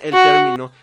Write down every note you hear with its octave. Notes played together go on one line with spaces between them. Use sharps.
F#4